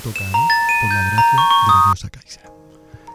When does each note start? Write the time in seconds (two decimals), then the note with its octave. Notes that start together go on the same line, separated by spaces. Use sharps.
0.16 E7
0.34 A#5
0.50 A6
0.69 D#7
0.91 G6
1.18 A#5
1.38 C#6
1.50 C#6
1.69 D#6